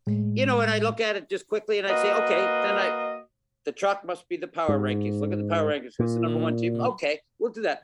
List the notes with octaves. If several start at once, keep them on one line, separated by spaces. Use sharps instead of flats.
A2 G#3
A#3 F#4 B4 D#5
G#2
A#2